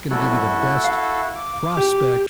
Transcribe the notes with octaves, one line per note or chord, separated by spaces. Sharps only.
A2 E3 F#3 E4 F#4 A4
F5
D6
G4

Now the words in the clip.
going to give you the best prospect